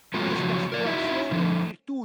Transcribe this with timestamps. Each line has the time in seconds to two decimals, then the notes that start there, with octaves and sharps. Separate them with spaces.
0.14 F3 G#3 A3 B3 F4 F#4
0.36 C#3 F3 F#3 F#4
0.72 A#4 D5
0.85 D#4 E4 F#4 E5
1.31 D3 F3